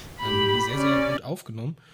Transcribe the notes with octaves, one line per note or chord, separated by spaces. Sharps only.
G4 B5
C#4 D5